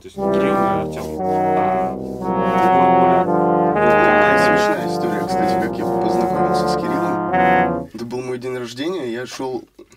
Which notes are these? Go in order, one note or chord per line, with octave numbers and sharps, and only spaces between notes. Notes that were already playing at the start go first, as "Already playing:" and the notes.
C#2 C3 E3 G3
D#2 D#3
F#2 D#3 F#3
C2 B2
C2 A#2 F3 F#3
F2 C3 F3
G2 D3 F3
D#2 D#3 G#3
E2 C#3 F3
G2 D3 F3
C2 A#2 F3 F#3
C2 A#2 F3 F#3
D2 D3 F3
G#2 F3
E2 C#3 F3 F#3